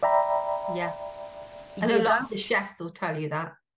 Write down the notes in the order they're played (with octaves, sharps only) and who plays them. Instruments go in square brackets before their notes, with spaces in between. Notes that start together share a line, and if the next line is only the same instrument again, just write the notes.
[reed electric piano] D5 E5 G5 A#5 B5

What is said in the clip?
yeah and a lot of the chefs will tell you that.